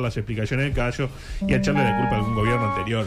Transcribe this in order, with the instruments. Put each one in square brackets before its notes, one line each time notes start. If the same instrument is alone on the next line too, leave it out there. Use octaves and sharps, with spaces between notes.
[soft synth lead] G3
[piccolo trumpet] A#4 [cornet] G#5
[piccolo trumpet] C#6
[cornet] C#4